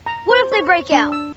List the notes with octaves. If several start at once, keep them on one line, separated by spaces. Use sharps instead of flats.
A#5
C5
C#5
D4
E6